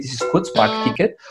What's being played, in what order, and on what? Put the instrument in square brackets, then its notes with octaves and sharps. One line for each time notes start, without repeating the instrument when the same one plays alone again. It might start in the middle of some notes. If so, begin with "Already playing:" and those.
[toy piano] F#4 B4 G5
[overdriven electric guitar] A3 [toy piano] D5
[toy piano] D#5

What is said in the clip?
dieses Kurzparkticket